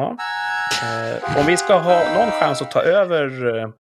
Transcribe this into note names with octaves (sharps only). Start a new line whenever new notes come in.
F#5 G#5 A#5 E6
F4 G4 G#4 F#5
D#4 F5 G5 B5 E6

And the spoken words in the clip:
Ja. Eh, om vi ska ha någon chans att ta över eh,